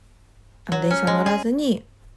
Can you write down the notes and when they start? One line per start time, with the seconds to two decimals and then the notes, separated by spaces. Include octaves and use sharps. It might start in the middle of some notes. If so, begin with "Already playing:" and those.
0.72 F#3
0.91 C#4
1.07 G#3
1.26 G#4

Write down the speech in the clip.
あの電車乗らずに